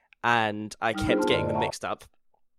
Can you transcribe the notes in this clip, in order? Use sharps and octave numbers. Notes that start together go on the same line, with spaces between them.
G3 D#4 F6
B3 D4 F4 G#4 A#4 C5
A5 C6 F6
F#2 D3 C5 D5 D#5
D5 E5 F#5 A5 A#5 C#6